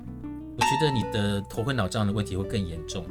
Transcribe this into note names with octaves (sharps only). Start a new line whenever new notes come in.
A5 A#5